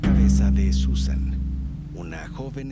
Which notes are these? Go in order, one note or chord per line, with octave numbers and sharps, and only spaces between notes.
C2 D3